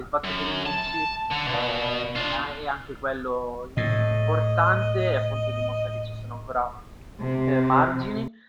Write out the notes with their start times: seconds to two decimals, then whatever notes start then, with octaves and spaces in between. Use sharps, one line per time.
0.24 F#2
0.66 A5
1.32 D3
1.47 B2
2.16 D4 F4
3.77 A2 D#5
7.21 C3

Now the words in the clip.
Il fatto che rinunci è, è, anche quello importante e appunto dimostra che ci sono ancora eh, margini